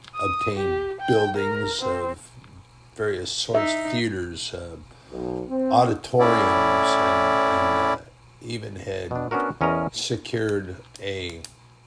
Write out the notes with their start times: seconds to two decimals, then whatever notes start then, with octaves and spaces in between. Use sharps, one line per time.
0.15 D#6
0.54 G4
1.01 G5
1.37 A#4
1.81 C4
3.55 D#4 E5
5.11 B1
5.48 C4
6.20 A2 C#4 E4 D5
9.11 B2 D4
9.31 B3 C#4 D4 F#4 A#4
9.61 E2 C#4 A#4 D#5 A#5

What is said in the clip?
obtain buildings of various sorts, theaters, uh, auditoriums, and and uh, even had secured a